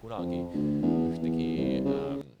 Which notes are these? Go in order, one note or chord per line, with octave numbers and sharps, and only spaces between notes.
F2
D2
E2
E2
C2
C#3